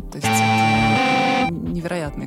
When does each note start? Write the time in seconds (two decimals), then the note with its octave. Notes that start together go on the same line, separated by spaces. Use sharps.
0.24 A2 G5
0.95 B3 C4